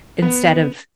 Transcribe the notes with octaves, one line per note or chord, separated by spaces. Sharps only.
B3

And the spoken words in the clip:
instead of